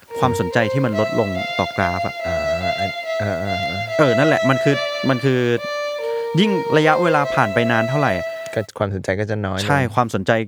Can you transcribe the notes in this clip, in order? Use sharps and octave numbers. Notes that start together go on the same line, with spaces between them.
A#4
C5
E5
F5
F5
E5
F5
E5
F5
E5
D5
D5
A#4
A#4
C5
E5